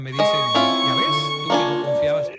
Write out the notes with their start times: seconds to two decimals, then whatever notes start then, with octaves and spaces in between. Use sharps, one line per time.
0.19 G#3 D#5 C#6
0.55 C4 C#4 E4 F4
1.07 D3
1.50 A#3 D4 F4 G#5
1.85 D5